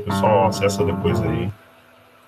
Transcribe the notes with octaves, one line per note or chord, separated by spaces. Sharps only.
G2
A2
G2
G2
G2
F2
G2
G2
A#2
A2
A#2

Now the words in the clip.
Pessoal, acessa depois aí.